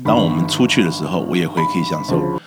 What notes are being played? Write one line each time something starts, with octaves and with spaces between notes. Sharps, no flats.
G1 G2 D#3 B5
B5
D2 C#3 F3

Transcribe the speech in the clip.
当我们出去的时候，我也会可以享受